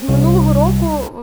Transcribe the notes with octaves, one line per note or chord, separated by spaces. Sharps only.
C2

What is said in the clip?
минулого року